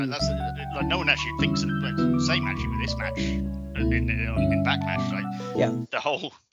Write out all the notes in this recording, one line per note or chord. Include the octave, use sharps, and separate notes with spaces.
C#2 C#3 F#3 E5
F#5
G5
D2 D3 F#3 C#4 E4 A5
B5
C#6
E2 D3 G3 C#4 E4 E6
E6
G6
G6
E2 D3 F#3 B3 E4 E6
D6
C#6
B5
C#2 B2 A3 C#6
B5
D5
C#5
C#2 C#3 G3 C#4 E4
C#2 B2 A3 E4
G2 D3 G3 C#4 E5
E5
F#5
A5
B2 G3 C#4 D6
E6
F#5
B4
B2 A3 E4 A4